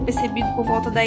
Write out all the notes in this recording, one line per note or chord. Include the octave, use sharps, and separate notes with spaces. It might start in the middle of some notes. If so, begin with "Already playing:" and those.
Already playing: E2 C3 E3
G#5
G5
A5